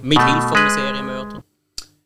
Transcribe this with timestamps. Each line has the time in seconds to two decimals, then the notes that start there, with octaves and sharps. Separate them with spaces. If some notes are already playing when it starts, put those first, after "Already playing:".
0.16 B2 A3
0.55 G#3 B4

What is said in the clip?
Mit Hilfe von einem Serienmörder.